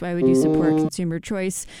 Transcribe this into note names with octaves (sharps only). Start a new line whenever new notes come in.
C3
D#3
D#3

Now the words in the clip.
Why would you support consumer choice?